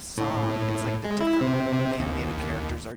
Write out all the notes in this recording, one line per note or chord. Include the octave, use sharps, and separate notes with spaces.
A2
G#3
E4
C3
D#2